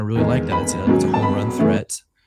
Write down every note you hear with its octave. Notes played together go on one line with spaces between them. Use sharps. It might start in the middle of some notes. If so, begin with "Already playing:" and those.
E2 D#3 G#3
B5
G#2 D#3 F#3 C#4
A5
B5
C#3 E3 A3 C#4